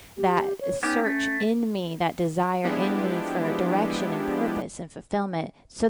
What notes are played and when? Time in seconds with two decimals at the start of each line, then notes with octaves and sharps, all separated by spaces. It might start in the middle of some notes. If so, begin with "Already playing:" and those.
0.17 G4
0.61 C#5
0.83 B3 C#4 D#4 G4
1.05 A3 C#4
2.63 F3 G#3 B3 D4 E4 G4